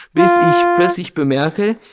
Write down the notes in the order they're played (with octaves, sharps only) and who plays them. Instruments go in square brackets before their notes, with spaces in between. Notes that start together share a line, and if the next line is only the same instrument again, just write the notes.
[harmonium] F4